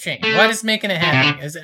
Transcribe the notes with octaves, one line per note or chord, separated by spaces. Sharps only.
A3
F3
C3
D3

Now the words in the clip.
chain. What is making it happening? Is